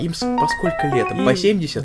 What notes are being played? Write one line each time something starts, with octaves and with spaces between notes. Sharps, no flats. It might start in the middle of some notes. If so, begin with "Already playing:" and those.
B3
A#5
A#6
E5
G5
F#4
D#7
C4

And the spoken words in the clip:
Им по сколько лет? Им По 70?